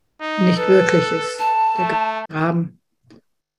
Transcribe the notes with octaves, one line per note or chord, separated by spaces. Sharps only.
D#4
A4 B4
A5
A3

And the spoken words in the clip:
nicht wirklich ist, der Graben.